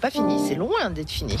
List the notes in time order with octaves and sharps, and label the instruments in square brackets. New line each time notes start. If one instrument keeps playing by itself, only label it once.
[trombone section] C3 D#3 G3 A#3 D4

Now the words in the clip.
pas fini, c'est loin d'être fini.